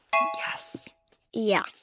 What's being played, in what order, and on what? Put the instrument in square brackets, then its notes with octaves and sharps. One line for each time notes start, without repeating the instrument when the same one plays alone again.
[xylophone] E5 G#5 C#6 C7 D#7 E7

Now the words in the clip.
Yes, Yeah.